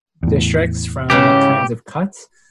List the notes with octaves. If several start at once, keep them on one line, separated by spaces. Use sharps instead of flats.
E2 A2
G#2 C#3 E3 C#4 G4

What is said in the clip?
districts from the kinds of cuts